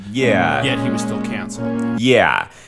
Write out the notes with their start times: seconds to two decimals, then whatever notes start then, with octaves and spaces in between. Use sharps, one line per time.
0.19 A#2 G#3 C#4
1.54 A#2 A#3 C#4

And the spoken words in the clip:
Yeah. Yet he was still canceled. Yeah.